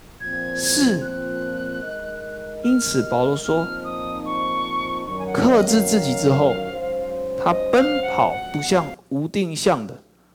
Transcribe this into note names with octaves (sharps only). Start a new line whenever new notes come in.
A#2 F3 C4 G#6
F#6
G#3 D#4 A#4 D#5
F6
A#2 F3 C4 D#4 F6
D#6
C#6
F#2 D#3 F#3 C#6
G#5
F#5
D#5
F5
G#2 F#3 C#4 F#4 C5
D#5
F5
F#5
F2 C#3 G#3 C4 F#4 F#5
F5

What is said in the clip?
是。因此，保罗说，克制自己之后。”他奔跑不像无定向的，